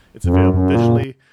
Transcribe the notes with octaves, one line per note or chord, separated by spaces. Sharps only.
F2
F#2
F#2
A#2